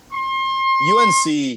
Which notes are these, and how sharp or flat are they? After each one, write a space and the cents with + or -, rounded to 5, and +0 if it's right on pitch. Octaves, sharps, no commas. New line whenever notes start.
C6 +35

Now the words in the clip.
UNC,